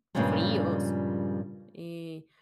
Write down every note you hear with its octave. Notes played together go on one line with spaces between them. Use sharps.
G2 A#2 C#3 F3 G3 G#3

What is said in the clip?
fríos eh,